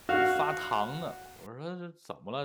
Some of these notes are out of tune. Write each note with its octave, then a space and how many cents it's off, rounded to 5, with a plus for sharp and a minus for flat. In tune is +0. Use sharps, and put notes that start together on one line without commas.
F#4 +0 F5 +0